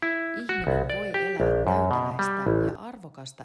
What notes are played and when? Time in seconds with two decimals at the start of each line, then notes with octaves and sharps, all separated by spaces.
0.02 E4
0.49 F#4
0.67 C2
0.90 D5
1.14 G4
1.40 A#1
1.67 F#2
1.91 B2
2.19 G3
2.47 A1